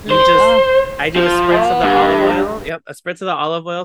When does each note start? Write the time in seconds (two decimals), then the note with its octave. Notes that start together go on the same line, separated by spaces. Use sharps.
0.11 C5
1.16 F3
1.84 G2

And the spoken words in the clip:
You Mm, just- ah, I do a spritz of the olive Oh. oil. Yep, a spritz of the olive oil.